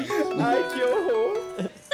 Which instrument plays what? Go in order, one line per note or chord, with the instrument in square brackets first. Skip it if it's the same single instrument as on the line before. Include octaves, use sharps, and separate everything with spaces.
[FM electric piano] G#4 [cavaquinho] C#6
[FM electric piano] F#4
[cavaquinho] E5
[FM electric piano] C#4
[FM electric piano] F#4 [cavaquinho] B4
[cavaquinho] E4
C#5
C#6
E5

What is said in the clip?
Ai, que horror!